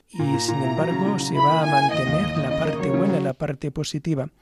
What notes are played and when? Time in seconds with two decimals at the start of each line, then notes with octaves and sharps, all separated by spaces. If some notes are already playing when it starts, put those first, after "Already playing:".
0.19 A#2 A#5
0.33 A#2
0.48 A#2
0.62 E4
0.77 F#3
0.91 C#3
1.06 C#3
1.20 C#3
1.35 E4 B5
1.49 A#3
1.64 E4 G#5
1.78 E4
1.92 D#2 D#5
2.07 D#2
2.21 D#2
2.36 D#2
2.51 C#3 D#5
2.65 A#3
2.79 F#3 C#5
2.94 C#3
3.09 F#3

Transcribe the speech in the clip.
y sin embargo se va a mantener la parte buena, la parte positiva.